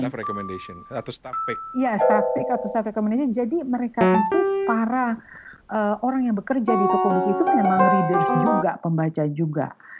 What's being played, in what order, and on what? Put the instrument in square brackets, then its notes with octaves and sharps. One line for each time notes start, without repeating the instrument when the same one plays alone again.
[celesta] D6
E6
B4 C5 D#5 E5 G5 A5
[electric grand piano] F#3
A5
G4
[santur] F#4
A#5
C#4
G5
F#5
C5
G4
B3
D#4